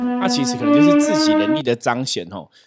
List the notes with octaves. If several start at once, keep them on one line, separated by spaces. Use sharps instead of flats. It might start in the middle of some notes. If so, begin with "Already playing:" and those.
Already playing: B3
D4
D#4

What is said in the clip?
它其实可能就是自己能力的彰显哦。